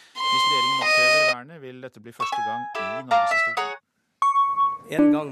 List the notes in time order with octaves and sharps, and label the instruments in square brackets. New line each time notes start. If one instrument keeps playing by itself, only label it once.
[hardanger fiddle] C6
D#5
[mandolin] C#6 E6
G#5
E4 G4 A4
D5 F5 A5 A#5
E5
G#4 C#5 F#5 A#5
[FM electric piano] C#6
D4